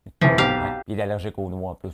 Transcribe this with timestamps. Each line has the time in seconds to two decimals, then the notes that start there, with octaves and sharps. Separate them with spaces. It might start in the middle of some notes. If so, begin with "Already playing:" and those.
0.21 F1 E3 F3
0.38 B1 G4 F5